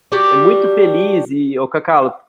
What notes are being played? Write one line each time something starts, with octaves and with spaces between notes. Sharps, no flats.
D4 F#4 G4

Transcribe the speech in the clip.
é muito feliz e, ô Cacalo,